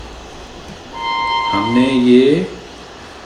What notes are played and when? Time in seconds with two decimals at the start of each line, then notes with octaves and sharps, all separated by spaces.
0.94 A#5 C6